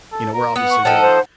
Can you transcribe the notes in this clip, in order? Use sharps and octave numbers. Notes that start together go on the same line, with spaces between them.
A4
A#4
B3 F#5
C#6
F3 D#4 A4 G5
C5